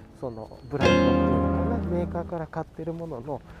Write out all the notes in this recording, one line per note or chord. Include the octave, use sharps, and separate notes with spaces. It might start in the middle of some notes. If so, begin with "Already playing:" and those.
E2 D#3 G3 C#4 F4 C5